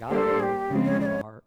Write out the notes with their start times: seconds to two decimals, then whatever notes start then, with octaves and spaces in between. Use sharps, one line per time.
0.09 G3 A#3 D4 G4 A4 C5
0.39 G#4
0.43 G4
0.71 C#3 F3 G#3 C4
0.85 C#5
1.01 D5
1.06 C#5